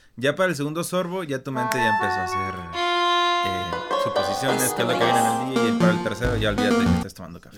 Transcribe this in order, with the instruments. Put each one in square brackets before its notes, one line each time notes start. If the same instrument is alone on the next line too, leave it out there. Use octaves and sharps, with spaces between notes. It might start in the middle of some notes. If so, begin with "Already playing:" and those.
[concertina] A3
A5
F#4
C#6
[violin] F4
[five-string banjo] B4
C5 C#5
B3 D5 G5
D#3 B3 G#4
C#4 F4
G#3 A#3 C4 G4 G#4
[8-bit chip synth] A#3
F3
G#1
B3
A#3
F2